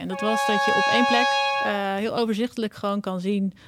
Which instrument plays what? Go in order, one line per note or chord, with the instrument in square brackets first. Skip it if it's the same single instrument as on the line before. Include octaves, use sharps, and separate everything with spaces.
[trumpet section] C#5 G#5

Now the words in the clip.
En dat was dat je op één plek heel overzichtelijk gewoon kan zien